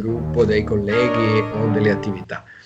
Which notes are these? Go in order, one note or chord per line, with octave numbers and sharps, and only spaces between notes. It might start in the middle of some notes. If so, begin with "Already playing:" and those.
D#2
D4 A#4 C#5 D#5
D3 G3